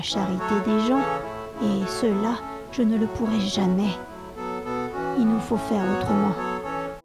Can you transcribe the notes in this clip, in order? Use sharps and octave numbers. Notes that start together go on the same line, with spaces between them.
A2 E3 C#4 E4
F#3 A3 F#4 A4 C#5
A3 E4 A4
C#3 E3 C#4 A4 C#5
A2 A3 E4
C#3 A3 E4
A2 A3 F#4 A4 C#5
F#3 B3 E4 A4
A3 C#4 A4
B2 A3 E4 C#5
A2 F#3 A3 F#4
B2 B3 E4 C#5
B2 F#3 A3 C#4 F#4
F#3 B3 E4 B4
F#3 A3 E4
F#3 B3 A4
B2 B3 A4
E3 C#4 F#4
A2 E3 B3
A2 A3 C#4
F#3 B3 F#4 C#5
A2 E3 C#4 A4
F#3 B3 A4 C#5
E3 C#4 A4 C#5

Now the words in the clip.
charité des gens, et cela, je ne le pourrai jamais. Il nous faut faire autrement.